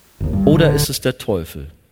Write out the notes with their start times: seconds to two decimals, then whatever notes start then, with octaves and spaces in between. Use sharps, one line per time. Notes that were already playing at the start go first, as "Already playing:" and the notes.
0.20 G1 D#2
0.33 G2
0.50 D1 D3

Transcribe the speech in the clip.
oder ist es der Teufel?